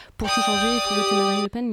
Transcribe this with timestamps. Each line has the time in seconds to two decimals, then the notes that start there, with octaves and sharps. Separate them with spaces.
0.24 D5 G5 D#6
0.86 G4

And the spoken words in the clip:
pour tout changer, il faut voter Marine Le Pen.